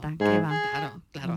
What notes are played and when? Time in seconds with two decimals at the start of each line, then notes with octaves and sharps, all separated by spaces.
0.20 G#2 G#4
0.50 G#4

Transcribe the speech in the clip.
Canta, ¿qué va? Claro, claro.